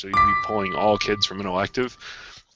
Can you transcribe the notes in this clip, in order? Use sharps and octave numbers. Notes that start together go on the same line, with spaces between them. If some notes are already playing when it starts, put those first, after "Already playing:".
D6 B6